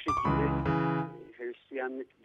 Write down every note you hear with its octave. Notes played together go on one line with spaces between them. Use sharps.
D6
C#6
C#2 C#3 E3 B5
C#3 E3